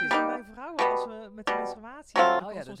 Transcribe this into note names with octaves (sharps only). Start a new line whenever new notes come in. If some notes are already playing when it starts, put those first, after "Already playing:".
Already playing: G5
G3 A#3 D#4
B2 G3 B3
B2 G3
F#3 A3 C4 F4